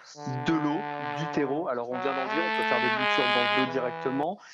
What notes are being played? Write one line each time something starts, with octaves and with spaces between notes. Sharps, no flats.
D3
F#3
A3
G#3
E3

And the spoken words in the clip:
de l'eau, du terreau. Alors on vient d'en dire, on peut faire des boutures dans de l'eau directement.